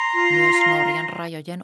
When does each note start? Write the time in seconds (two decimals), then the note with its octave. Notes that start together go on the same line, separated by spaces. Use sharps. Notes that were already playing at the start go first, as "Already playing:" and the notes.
Already playing: A#5 C6
0.13 F4
0.48 F4